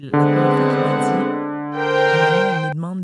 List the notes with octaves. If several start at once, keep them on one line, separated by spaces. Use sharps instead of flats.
D3 G#3 B3 C4 F#5
A#4 C5 G5